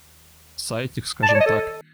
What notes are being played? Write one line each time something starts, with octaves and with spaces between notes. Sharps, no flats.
A5
D5
C#5
D#5
A4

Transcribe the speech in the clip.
сайтик, скажем так,